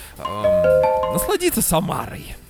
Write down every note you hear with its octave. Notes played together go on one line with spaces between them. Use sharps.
C6
D#5
C5
A5
C6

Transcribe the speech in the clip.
эм, насладиться Самарой.